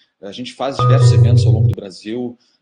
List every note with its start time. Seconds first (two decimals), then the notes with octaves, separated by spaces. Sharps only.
0.79 B2
0.91 A#2
1.02 G2